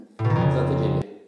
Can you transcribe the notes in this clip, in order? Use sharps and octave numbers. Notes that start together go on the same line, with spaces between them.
A2
B2
D#3
F2
C#3